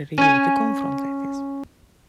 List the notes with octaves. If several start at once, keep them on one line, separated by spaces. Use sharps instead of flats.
C#4 G#5